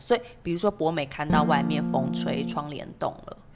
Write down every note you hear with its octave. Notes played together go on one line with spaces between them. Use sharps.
F3 A#3